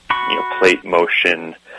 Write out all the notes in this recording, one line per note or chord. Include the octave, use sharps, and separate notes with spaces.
F#4 B5 C#6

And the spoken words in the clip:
you know, plate motion,